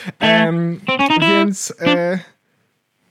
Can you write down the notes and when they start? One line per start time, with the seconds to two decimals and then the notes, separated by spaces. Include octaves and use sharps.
0.23 A3
0.88 C4
0.99 C#4
1.10 D#4
1.22 E4
1.87 D4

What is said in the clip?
Um, więc. E,